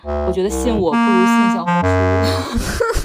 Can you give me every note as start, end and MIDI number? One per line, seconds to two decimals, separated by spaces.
0.05 0.32 38
0.46 0.77 36
0.92 1.61 58
1.67 1.82 53
1.82 2.42 42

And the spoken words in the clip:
我觉得信我不如信小红书。